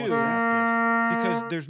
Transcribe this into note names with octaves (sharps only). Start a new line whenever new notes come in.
A#3